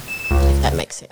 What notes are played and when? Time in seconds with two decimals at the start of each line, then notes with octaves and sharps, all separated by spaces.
0.08 E7
0.31 C#2